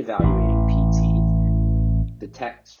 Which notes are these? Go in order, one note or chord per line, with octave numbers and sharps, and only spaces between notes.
A1 E3